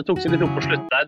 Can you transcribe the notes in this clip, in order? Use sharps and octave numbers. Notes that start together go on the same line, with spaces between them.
F#4
C#3 E4 G#4
F#3
C#3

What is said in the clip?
Det tok seg litt opp på slutt der.